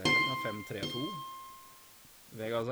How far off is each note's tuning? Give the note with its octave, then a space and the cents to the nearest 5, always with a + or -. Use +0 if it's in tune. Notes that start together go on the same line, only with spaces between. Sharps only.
C6 +10
C6 +25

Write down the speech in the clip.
heller. De har 5-3-2. Vegas